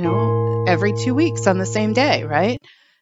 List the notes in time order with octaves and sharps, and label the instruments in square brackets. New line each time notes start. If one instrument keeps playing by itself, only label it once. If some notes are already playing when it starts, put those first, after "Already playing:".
[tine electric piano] A2 E4 A#4 G#5 C6